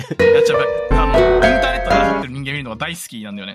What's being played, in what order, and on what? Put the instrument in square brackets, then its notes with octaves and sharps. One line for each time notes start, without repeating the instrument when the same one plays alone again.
[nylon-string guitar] A#4 B4 [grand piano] A#6 D#7
[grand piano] D5
[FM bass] F1 [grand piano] C4 A4
[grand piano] D#1 [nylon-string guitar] F#4 B4 E5
[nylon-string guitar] C5 E5 F5 [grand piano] G6 G#6 C#7
[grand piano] G3 G#3 C#4 [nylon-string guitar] F5